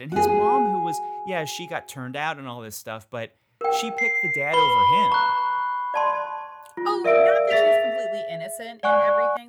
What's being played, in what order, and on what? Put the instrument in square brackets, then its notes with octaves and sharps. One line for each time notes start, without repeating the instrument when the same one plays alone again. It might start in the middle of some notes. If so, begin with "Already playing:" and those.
[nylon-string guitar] F#4 G#4
[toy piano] A#4 G5
[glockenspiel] C7
[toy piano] B4 [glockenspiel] B5 G7
[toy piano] A#5 [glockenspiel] C#6 F#6
[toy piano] D5 A5 C6
[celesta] F4
A#4 D5 E5 F5 E6 D7
G#4 E5 A6 B6 F7
D5 F#5 G#5 C#6 F#6